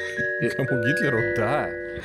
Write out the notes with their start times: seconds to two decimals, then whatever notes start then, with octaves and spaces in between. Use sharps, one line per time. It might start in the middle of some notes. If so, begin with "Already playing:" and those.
Already playing: F#4 A#4 D5 A#6
0.17 F#4 A#4 D5 G#6
0.68 F4 B4 D5 F#6
0.84 G#6
1.01 A#6
1.17 F4 B4 D5 B6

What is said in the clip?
Кому Гитлеру? Да,